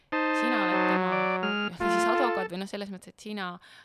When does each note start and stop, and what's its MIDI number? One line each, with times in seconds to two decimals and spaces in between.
0.12 0.96 63
0.12 0.96 72
0.12 0.96 81
0.72 1.49 54
1.12 1.36 74
1.43 1.68 56
1.43 1.68 89
1.81 2.04 57
1.81 2.36 65
2.15 2.46 69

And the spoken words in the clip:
sina oled tema nii-öelda siis advokaat või noh, selles mõttes, et sina,